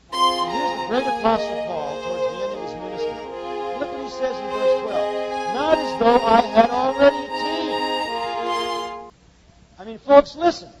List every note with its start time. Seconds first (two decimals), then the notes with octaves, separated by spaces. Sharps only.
0.13 C4 F4 G#4 C6
0.53 A#5
0.93 A#3 G#4 G#5
1.32 D#5
1.72 A#3 G#4 C5
2.52 A#3 D#4 G#4
2.91 A#4
3.32 C4 F4 G#4
4.11 C4 G#4
4.51 C5
4.90 C4 G#4 D#5
5.30 G#5
5.69 C4 G#4 A#5
6.09 A#5
6.49 C4 G#4 G#5
6.88 A#5
7.28 C4 D#4 G#4 A#5
7.68 A#5
8.08 A#3 F4 G#4
8.48 C6